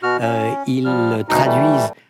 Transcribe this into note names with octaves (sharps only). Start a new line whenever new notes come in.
B2 F#4 F6
C#4
F3 G3 F6
D2 B2 D#4
E3 G3 A3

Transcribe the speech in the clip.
ils traduisent